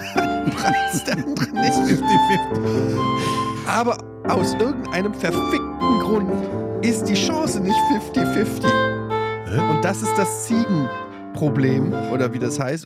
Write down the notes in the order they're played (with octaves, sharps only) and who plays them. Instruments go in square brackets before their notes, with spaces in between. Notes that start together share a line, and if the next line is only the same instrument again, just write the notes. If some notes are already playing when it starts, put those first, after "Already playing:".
Already playing: [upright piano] G2 G3
[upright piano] D2 D3 [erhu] F5
[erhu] G5
[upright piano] C3 [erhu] G5
[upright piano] D3
C2 C3
[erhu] A5
[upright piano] A2
A2
C2 C3
C3
[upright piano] A2 [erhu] C6
[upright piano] A2
G2
A2
[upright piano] C2 C3 [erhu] A5
[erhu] C6
[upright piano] F3
[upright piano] D2 D3 [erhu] D6
[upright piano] F2 F3 [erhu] C6
[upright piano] G2 G3
G3
A2 A3
G3
A3
G2 G3
G3
F2 F3
D2 D3
[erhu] A5
[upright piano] C2 C3 [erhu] F5
[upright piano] A2
[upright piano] A2 [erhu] C5
[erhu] A4
[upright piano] A2 [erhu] A4
[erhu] A4
[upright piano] G2 [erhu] C5
[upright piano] A2
C3
A2
C3
[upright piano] A2 [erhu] F5
[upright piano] D3